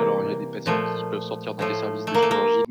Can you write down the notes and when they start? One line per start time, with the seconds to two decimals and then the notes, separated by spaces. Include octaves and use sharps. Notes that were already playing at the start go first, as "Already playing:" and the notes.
Already playing: C3 E3 G3 A#3
0.66 A#2 F3 A3
1.59 A2 F3 A3
2.07 A3
2.15 A#3
2.22 A3
2.31 A#3